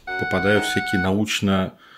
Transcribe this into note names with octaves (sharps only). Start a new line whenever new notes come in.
F#2 F#5
D#3 G#3 C#4 E4